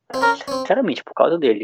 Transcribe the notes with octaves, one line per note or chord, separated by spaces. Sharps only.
C4
C#4 A#4
C#4
C4